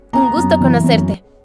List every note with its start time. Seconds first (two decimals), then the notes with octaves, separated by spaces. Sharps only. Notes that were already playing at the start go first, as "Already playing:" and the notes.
0.13 B3 A#5
0.36 F#2
0.61 E3
0.84 F#2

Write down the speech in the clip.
Un gusto conocerte.